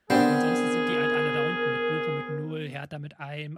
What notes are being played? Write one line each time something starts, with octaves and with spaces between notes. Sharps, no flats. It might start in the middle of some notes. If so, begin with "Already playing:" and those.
D3 B3 C4 G4 G#4 A#4 C5